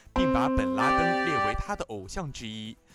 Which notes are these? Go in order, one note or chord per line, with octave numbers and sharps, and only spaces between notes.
C4
G4 D5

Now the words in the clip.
并把本拉登列为他的偶像之一。